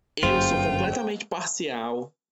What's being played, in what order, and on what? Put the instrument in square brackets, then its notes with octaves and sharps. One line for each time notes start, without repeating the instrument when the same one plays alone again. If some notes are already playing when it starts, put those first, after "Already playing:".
[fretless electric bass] G1 F#2 [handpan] A#3 G#4 C5 [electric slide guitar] F4 [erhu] G5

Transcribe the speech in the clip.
eu sou completamente parcial,